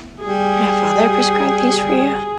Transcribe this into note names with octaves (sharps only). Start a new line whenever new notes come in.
G3 G#4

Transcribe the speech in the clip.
My father prescribed these for you?